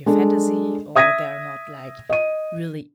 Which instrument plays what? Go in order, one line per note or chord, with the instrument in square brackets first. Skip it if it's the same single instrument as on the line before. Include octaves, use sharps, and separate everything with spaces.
[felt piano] G#3 D4 A4
E5 D#6 G#6 A#6 B6 D#7
D#5 D#7